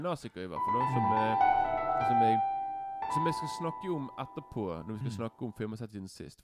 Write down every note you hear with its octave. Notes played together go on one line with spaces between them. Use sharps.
B5
B5
A5
G5
B5
A5
G5
F#5
F#5
E5
E5
F#5
G5
A5
B5